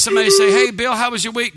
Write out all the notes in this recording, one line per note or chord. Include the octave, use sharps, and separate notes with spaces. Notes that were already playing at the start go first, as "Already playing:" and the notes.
G4
G4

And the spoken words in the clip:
somebody say, Hey, Bill, how was your week?